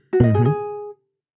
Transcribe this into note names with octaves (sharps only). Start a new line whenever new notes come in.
F#4
D#5
G#4
G#4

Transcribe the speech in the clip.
Ujú.